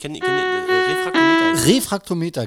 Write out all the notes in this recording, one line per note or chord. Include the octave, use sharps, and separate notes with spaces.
F#4
F#4
E4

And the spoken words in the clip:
kann, ich kann äh, Refraktometer heißt das. Refraktometer,